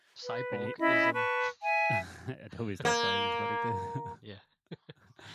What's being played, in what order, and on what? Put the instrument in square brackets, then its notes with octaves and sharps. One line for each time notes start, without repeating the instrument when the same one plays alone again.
[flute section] B4
C#4 E4 D#5 B5
B4 A5 C#6
E5 G#5
[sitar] A#3